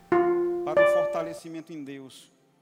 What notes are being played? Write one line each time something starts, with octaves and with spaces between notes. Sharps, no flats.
F4
D5